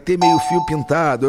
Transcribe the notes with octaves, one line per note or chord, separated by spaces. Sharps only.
F#5 A5